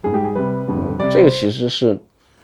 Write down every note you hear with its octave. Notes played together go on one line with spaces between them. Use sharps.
G#2 G3 G#4
G4
G#4
C3 G3 B4
F2 D3 G3
C3 G3 D5
C5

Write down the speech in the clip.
嗯嗯，这个其实是